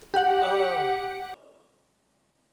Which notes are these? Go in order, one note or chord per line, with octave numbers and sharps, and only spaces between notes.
G4 F#5